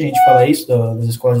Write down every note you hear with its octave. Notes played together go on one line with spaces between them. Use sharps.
F#5